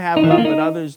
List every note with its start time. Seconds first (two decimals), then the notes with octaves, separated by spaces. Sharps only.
0.17 D#4
0.24 E3
0.31 F4
0.38 A#3
0.45 D#4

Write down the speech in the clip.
have love, but others